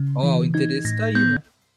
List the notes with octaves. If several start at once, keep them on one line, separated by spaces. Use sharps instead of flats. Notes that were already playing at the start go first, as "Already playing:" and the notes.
Already playing: C#3
E3
D#4 G#6
A2 A#6
B3 G6